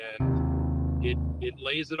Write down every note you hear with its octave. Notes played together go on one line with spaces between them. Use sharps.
D#2 C3